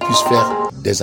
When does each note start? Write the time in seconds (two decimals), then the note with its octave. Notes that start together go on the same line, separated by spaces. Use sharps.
0.01 F4
0.14 D#4
0.26 C4
0.37 A#3
0.50 G#3